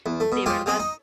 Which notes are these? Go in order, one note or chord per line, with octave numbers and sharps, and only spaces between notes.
E2
A3
B2
G#3 F4 G4
F#3 G#3 C4 D#5
D#4